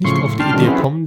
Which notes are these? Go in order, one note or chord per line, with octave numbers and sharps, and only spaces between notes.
A2 C#3 F3 C6 C#6
A2
D4 G5 A5 C6 F6
D3 D#3 F3 G3 C#4
C4 C#4 E4 F#4 G#4 B4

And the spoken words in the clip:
nicht auf die Idee kommen,